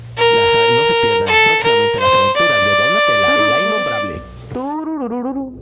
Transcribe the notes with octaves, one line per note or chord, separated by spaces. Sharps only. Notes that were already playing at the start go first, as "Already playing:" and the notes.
A#4
A4
A#4
C5
D5